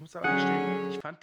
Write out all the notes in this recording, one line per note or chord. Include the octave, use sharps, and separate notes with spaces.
D3 F#3 C#4 G#4 F#5 G#6